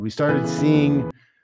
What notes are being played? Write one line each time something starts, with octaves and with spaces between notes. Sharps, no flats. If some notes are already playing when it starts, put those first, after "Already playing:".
A4
E3 B3 B4
C#3
E3
D#2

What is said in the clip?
We started seeing